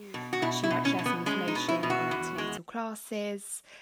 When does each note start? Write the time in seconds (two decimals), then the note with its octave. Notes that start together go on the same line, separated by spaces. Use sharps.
0.14 B2
0.33 F#4
0.42 B2 E4
0.63 E4
0.70 B2
0.85 C#4
0.99 B2
1.06 B3
1.26 G#3 C#4
1.48 D#4
1.55 B2
1.68 E4
1.83 B2
1.90 F#4
2.11 E2
2.38 G#3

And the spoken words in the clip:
Mm. She might share some information on antenatal classes,